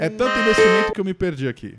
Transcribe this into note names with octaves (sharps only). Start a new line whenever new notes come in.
C4 D#5
A4